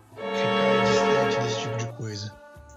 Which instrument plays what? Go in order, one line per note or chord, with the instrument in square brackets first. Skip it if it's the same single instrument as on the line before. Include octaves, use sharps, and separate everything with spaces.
[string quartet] G3 A#3 C#4 A4 A#4 C#5